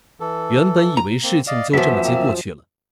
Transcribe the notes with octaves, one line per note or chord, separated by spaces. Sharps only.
E3 A4
A#5
A#3 C4
D5 D#5 F5
F#2 E3 F3 B3 E5
A#3 C4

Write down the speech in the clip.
原本以为事情就这么接过去了，